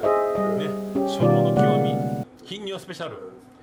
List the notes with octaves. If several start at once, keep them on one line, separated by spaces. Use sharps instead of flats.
G#4 C5 D#5 E5
G3 D#5
C#4 G4
B2 D#3 G3 B3 F4 D5
C#3 G#3 A#3 D5 F#5